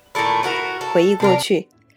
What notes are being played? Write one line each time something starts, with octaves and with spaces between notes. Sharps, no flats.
A#2 D#3 A3 E4
E4 F#4 G4 A#4
A4
C3 D4 A#4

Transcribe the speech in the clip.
回忆过去，